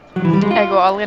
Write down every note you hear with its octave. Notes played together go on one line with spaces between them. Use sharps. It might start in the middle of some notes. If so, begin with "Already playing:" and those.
F#3
E3
G3
G#3
F4